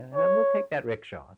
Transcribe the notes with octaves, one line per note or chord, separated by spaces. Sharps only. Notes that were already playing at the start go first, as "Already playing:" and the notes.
C#5